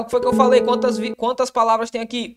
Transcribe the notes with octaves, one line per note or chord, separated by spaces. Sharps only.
B4
G#4
A3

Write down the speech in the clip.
O que foi que eu falei? Quantas, quantas palavras tem aqui?